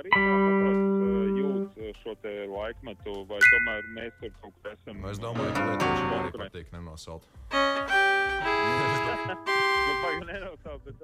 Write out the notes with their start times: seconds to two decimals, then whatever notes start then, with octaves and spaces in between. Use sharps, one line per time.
0.13 G3 B5
3.41 F#6 B6 C7 D#7
5.35 A#2 C#3 D#4
5.55 G2 C4 F4
5.80 D#2 C3 F#3 D4 F#5
7.51 C#4 D#5
7.88 G4 G5
8.41 E4 G#4
9.46 G4 C6